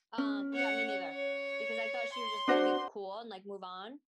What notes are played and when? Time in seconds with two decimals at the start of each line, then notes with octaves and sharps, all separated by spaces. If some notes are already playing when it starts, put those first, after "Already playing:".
0.18 C#4
0.54 C#5 F#5
1.09 C#5
2.13 C6
2.48 D4 F#4 C5